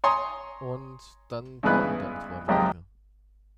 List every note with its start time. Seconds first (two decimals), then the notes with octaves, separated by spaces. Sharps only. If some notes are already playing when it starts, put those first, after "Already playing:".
0.04 C#5 G#5 A#5 C6 D#6
1.63 G2 C#3 E3 G#3 B3 F#6
2.48 G#1 C#2 F#2 F3 G4 D#5